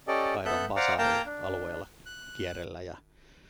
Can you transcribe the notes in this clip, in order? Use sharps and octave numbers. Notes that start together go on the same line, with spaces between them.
C#4 G4 A4 D5 D#5
B3 A4 E5 F#6 G6
C5 D5 F5 F#5 A#5
A#3 F5 G5 A5 A#5 G6
D4
F#6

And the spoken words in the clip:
Kairon basaari alueella kierrellä ja,